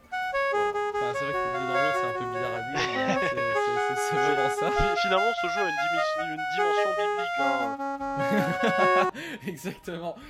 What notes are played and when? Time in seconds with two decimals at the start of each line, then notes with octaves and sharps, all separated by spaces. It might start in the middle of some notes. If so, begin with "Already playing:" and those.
0.12 F#5
0.33 C#5
0.53 G#4
0.74 G#4
0.93 G#4
1.14 C#5
1.34 F#4
1.54 F5
1.74 C#5
1.94 F#4
2.14 F#4
2.35 C#5
2.55 F#5
2.75 F#4
2.95 C4
3.15 C#5
3.36 C#5
3.55 G#4
3.76 F#5
3.96 G#4
4.16 F#5
4.36 G#4
4.57 G#4
4.76 F5
4.96 F5
5.17 F5
5.37 F5
5.57 G#5
5.77 F5
5.97 D#5
6.18 F#5
6.37 F#5
6.58 G#4
6.77 D#5
6.98 G#4
7.18 F5
7.38 C#4
7.59 C#4
7.78 C#4
7.99 C#4
8.19 C#5
8.39 F#5
8.60 C#5
8.79 F#4